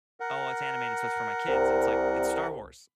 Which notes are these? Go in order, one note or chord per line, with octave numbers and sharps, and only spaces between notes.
A#4 F#5
C2